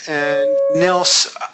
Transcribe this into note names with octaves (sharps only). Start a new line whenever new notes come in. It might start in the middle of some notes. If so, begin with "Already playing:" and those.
C#5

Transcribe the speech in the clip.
And Niels,